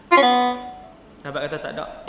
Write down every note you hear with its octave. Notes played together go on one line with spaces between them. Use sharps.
F4
C#4
B3